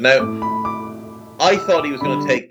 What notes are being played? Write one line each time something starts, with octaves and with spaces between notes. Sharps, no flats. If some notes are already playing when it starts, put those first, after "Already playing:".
A2 A3 D6
B5
D6
E6
D6
D3 G3 B5